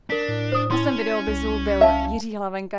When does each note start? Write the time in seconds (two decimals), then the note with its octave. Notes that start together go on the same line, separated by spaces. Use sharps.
0.10 D4 A#4 B6
0.28 A2
0.52 C5 D#6
0.71 C#4 E4 C6
1.27 C2
1.81 E5 F5 A5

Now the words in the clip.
Hostem videobizu byl Jiří Hlavenka.